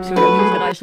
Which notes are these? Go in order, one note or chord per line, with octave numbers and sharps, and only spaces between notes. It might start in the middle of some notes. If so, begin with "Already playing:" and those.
Already playing: F#3
A3 B4
G#4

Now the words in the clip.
que, nous grâce